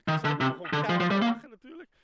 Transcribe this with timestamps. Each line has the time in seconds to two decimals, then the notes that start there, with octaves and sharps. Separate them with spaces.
0.08 D#3
0.25 D3
0.41 C3
0.73 D3
0.89 F3
1.00 F3
1.11 G3
1.22 A#3